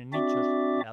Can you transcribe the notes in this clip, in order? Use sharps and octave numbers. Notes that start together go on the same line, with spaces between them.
C4 D4 F#4 D5 E5 D6